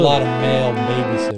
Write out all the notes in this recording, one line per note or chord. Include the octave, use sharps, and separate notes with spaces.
A2 E3 A3
B3
A3
B2 A3
A3
B3
C4
A2 E3 C4
E4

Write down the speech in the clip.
a lot of male babysitters.